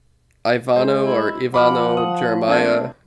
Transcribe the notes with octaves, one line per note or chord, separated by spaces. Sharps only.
G#3 C5
E4
F3 F#5 B5 D6 F6
D#6
A3 C4 D4 G#6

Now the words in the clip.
Ivanno or Ivanno Jeremiah,